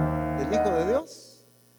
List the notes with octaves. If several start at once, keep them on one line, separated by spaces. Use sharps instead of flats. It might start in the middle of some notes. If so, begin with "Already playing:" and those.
Already playing: D#2 D#3 C5 E5
D#5 F#5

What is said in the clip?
del Hijo de Dios,